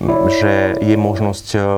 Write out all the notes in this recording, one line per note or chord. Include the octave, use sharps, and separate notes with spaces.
E4 C#5 D5